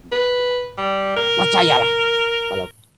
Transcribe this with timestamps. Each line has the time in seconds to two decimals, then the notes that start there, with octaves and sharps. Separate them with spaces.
0.12 B4
0.78 G3
1.17 A#4